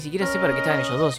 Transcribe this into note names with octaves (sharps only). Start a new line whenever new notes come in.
C#4 A#4 D#5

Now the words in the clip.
siquiera sé para qué estaban ellos dos